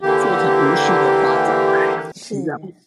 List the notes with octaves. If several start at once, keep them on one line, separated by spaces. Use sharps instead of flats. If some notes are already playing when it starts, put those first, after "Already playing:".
D3 E3 A#3 G4